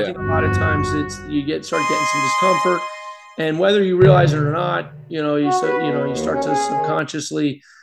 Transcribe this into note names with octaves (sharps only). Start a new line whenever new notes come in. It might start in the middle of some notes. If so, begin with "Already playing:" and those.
G1 F2 F#4
D#5 G#5 C6
B2 D3
F#4
B4
B2
D#2
C#4
G#4
D#3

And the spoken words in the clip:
I think a lot of times it's you get start getting some discomfort, and whether you realize it or not, you know, you so you know you start to subconsciously